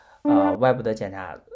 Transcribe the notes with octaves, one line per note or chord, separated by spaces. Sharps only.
D4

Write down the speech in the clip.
呃，外部的检查。